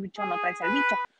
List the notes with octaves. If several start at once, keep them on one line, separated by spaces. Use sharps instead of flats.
G#4
B4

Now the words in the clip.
bicho o no traes el bicho.